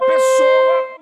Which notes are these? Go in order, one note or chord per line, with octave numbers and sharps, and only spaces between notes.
C5